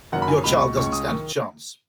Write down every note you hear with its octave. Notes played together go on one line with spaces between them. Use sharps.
F#1 F#2 D#3 F#5
B5
G#5
C#2 B2 B5
C#6
C#2 C#3 C#6
C#6
D#6
D#3 C#6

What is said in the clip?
your child doesn't stand a chance.